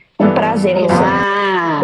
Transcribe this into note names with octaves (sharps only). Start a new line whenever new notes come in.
G2 E3 B3 D4 A4
G1 F2 C3 G3 B3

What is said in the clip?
Um prazer Olá.